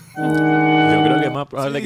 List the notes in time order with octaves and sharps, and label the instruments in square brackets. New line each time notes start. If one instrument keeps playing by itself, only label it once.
[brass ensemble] D#3 G#3 D4 F#5